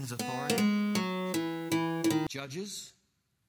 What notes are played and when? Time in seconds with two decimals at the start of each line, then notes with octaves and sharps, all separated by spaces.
0.19 B3
0.50 A#3
0.58 G#3
0.95 F#3
1.34 E3
1.72 E3
2.04 E3
2.10 D#3